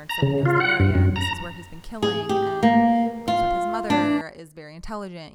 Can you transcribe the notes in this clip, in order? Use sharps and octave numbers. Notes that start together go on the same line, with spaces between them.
A#5
C#3
F4
F#5
G2
F#2
A#5
G#4
G4
A#3
F4
D4